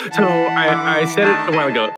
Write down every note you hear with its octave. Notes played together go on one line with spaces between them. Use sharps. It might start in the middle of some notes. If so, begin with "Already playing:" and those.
E3 F#5 A5
D3 D6
D#3 A3 D4 D#4 A5
E4 G#4 D#5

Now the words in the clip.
So I, I said it a while ago.